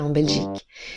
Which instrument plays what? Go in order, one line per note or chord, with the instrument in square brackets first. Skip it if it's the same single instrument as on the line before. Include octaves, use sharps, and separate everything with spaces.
[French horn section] G2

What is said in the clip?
en Belgique.